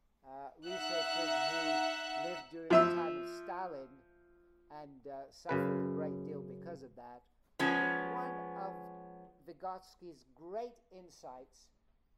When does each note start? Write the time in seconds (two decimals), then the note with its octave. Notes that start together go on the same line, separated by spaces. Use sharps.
0.67 D#4 E5 F#5 F#6
2.70 F3 E5 E6
5.49 F#2 C#3 B4
7.59 F3 G#3 B3 C#4